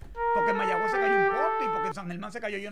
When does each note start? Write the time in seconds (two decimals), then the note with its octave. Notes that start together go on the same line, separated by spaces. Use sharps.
0.17 A#4
0.54 A4
0.92 G4
1.30 A4